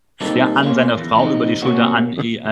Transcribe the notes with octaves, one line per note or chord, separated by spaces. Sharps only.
A#2 G3 A#3 C4 D#4 A4
A#3 C#4 F4
E2
C3 F3 D#4
C3 A#3 C#4 F#4